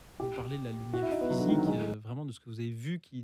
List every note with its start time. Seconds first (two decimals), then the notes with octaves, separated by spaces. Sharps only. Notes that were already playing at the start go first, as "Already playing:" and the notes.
0.20 G4
0.93 F#4
1.02 E4
1.11 D#4
1.21 B3
1.30 F#3
1.39 D3
1.49 D#3
1.58 F#3
1.67 G#3